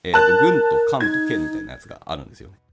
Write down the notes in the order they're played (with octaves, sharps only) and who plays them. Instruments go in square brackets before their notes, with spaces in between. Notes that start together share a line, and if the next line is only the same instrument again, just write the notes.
[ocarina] A#4 [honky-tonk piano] A5 F#6
[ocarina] D#4 [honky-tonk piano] G#6